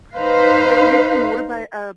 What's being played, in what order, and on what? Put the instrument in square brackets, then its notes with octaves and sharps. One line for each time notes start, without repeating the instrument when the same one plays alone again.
[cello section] D#4 B4 C5 F5